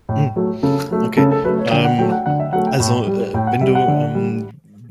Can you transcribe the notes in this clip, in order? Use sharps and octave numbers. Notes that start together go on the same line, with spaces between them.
A2
F#3 A3
C#3 A4
F#3 A3
C#3 A4
A4
F#3 A3 B4
C#5
D3 G5
F#5
F#3 A3 G5
F#5
D3 F#5
E5
F#3 A3 F#5
G5
A2
G3
A2 G5
F#5
G3 E5
F#5
D3
G3